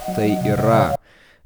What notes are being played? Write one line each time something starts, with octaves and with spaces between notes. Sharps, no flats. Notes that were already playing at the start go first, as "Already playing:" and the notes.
Already playing: D#5 F#5
F#3
F#3
C3
C3
F#3 C#5 F5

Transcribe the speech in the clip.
Tai yra